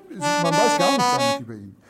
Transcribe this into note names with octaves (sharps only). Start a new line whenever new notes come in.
D4
C#4
D4
C#4
B3
C#4